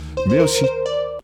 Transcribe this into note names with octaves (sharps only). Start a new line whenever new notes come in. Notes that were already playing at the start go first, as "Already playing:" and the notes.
Already playing: D2 D#3
C5
C5
A#4
A#4
C5
D5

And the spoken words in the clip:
mais aussi